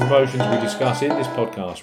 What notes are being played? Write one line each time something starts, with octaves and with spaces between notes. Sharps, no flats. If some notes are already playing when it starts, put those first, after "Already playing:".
B4
G#3
G#3
D4
E4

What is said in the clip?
promotions we discuss in this podcast